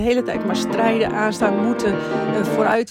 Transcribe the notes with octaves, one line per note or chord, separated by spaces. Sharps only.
A#2
F3 A3 D#4
F2
D#3 G3
D#3
A#3 F4
F3
A#3 D4 G4
A#2
G3 A#3
D#3
A3 D#4 G4
D#3
A#3 D4 A4